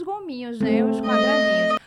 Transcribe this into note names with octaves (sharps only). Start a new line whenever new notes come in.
A3 C4
D#5